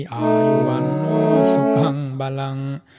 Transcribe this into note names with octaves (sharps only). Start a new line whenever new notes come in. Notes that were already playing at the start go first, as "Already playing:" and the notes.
A3 D#4
B2
F#3
A3
F#3 C#4
A3